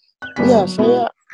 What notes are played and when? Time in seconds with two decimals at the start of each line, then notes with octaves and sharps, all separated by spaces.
0.22 F#6
0.36 G1 G3 A#3 B3 G#5 B6
0.58 F#3
0.79 B2 G#3 B3 E4 F#4